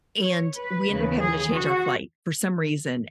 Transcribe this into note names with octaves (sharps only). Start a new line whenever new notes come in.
C#5
B4
D#2 C#3 E3
G#4
F#4